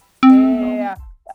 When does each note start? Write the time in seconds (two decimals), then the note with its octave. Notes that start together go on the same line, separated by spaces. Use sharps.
0.23 C4
0.53 B3